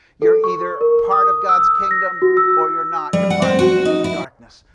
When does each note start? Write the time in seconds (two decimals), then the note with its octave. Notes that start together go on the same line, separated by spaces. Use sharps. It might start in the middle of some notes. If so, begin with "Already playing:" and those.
0.22 A4
0.44 C#6
0.81 A#4
1.12 D#6
1.49 E6
1.91 A#6
2.22 F#4
2.37 E6
3.13 G3
3.30 F#5
3.42 C4
3.59 F#4
3.85 D#4
4.04 E4